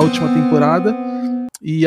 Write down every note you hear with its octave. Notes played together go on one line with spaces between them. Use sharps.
B3 C4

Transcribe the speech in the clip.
última temporada. E